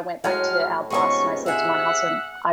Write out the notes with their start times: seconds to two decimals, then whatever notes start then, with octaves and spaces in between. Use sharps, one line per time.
0.24 A2 F#3 G#3 F6
0.90 F2 G#2 C3 G#3 B3 C#4 C#6
1.46 G#4 E5 F#5 G#5